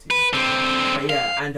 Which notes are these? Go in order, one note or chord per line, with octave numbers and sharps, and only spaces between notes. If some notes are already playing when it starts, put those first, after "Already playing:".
B4
D3 C4
F5